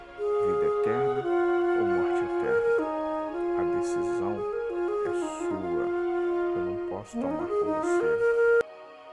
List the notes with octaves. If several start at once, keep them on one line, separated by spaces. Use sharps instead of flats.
G#4
G#4
F4
F4
A#4
A#4
D#4
F4
G#4
A#4
F4
G#4
F4
D#4
F4
D#4
F4
A#3
C#4
D#4
F4
G#4
D#4
F4
A#4
A#4
A#4